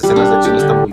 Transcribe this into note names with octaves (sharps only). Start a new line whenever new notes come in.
G3
D4
G4
D3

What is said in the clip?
escenas de acción están muy